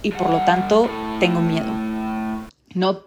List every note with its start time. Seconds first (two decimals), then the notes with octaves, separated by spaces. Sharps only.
0.12 G2 F#5
0.85 A2 A4